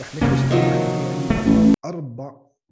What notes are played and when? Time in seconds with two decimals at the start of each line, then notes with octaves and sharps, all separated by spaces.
0.21 C3 A#3 C#4
0.51 D#3 F3 F#3
1.30 A3
1.46 A1